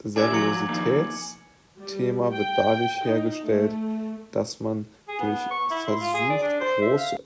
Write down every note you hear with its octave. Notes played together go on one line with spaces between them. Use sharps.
D4 E4 G4 G#5 D6 G#6
F3 F#4 G#5 A#5 C#7 F#7
F3 A#3 D#4
G3
G5
D#4
A3
G#4
B3
C#6
E4
C6
F4
G#4
D5
D4
C5
E5
F5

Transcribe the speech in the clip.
Seriositätsthema wird dadurch hergestellt, dass man durch versucht, große